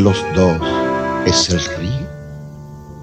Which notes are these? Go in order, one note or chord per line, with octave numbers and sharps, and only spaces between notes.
A#4 G#5
C3 G3 E4
C#5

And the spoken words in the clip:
los dos es el río?